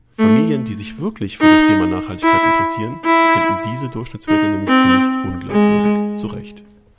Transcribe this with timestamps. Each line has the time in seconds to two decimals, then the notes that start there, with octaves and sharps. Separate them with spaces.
0.19 A3
1.41 D#4
2.23 E4
3.05 E4
4.28 D#4
4.68 C4
5.51 G#3